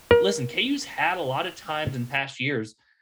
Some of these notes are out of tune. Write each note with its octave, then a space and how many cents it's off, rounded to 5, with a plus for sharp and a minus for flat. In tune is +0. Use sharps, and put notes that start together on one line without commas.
A#4 +30